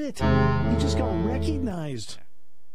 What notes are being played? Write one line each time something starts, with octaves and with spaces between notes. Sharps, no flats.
E2 C3 D#3 G#3
A2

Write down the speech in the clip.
it. He just got recognized